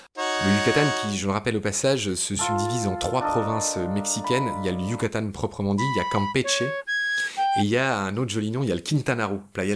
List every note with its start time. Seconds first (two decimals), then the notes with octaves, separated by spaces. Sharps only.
0.18 D#4 F#4 C#5
2.39 F4 A4
3.21 D4 A4 A#4 D#5
4.24 B5
5.78 B5
6.44 C#5
6.87 G#6
7.37 G5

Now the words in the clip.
Le Yucatan, qui, je le rappelle au passage, se subdivise en trois provinces mexicaines. Il y a le Yucatan proprement dit, il y a Campeche, et il y a un autre joli nom, il y a le Quintana Roo, Playa